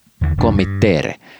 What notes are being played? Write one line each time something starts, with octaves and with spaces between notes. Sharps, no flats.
D#2 D3 E3
D1 F#2 B2 D4
G2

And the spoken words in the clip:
committere,